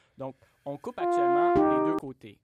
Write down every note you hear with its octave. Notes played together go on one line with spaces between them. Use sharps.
F4
D#4 G4